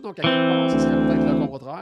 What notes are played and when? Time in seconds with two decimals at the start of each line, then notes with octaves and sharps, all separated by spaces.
0.24 E3 C4
0.72 D2